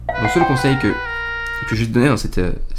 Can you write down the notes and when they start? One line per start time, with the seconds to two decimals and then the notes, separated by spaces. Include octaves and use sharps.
0.09 F5
0.14 B4
0.25 F#5
0.35 C5
0.41 G5
0.57 B4
0.73 A#4
0.90 B4
1.07 A#4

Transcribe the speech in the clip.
mon seul conseil que, que je vais te donner dans euh,